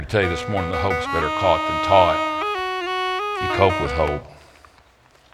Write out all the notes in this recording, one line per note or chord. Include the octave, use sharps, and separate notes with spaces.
B3
B3
B3
B3
C#4
D#4
G#4
F#4
F4
F#4
G#4
F#4
D#4
F4
D#4
B3